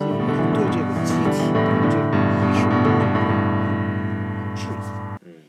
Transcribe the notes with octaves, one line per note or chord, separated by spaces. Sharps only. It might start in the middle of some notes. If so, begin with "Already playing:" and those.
Already playing: D3 G3
A2
B2
D3
B2 E3
A2 D3
G2 B2
B2 E3
B2 E3
D3 G3
B2 E3
A2 D3
G2 B2
A2 D3
G2 B2
G2 B2
A2
G2 B2
A2 D3
G2 B2
A2
G2